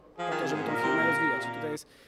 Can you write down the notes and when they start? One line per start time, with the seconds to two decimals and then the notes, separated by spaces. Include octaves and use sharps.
0.18 F3 G#4
0.31 D#3
0.43 C3
0.54 G#2
0.66 A#2 A#4
0.83 C3
0.99 A#2
1.33 C3
1.39 A#2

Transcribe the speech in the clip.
po to, żeby tą firmę rozwijać. I tutaj jest,